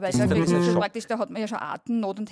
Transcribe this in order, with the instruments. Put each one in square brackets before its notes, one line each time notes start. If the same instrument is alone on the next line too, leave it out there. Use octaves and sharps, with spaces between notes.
[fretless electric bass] B2
F#2
E3
F3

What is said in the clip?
Weil Das da, ist ist das Schock. praktisch, da hat man ja schon Atemnot und.